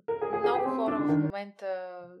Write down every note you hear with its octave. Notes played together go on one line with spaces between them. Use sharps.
A#4
G#4
G#4
G#4
G4
C4
D4
D3
D#3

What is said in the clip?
много хора в момента,